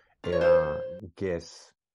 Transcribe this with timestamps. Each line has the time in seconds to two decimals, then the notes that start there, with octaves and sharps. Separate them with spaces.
0.24 F4
0.32 C#5
0.41 C5